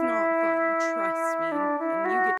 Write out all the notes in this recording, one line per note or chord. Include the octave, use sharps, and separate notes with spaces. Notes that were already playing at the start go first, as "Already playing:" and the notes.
Already playing: E4
D4
E4
F#4